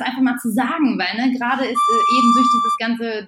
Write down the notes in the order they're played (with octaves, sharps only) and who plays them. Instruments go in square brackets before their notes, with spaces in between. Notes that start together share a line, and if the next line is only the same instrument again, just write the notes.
[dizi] D6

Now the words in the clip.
einfach mal zu sagen, weil ne, gerade ist äh, eben durch dieses ganze,